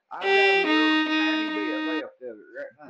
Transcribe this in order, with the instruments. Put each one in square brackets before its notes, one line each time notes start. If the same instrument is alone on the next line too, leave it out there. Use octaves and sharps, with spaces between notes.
[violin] G4
D#4
D#4
D#4